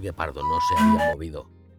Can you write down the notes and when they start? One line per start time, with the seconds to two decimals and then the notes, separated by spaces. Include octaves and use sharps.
0.41 B5
0.77 A3
0.98 D5 G#5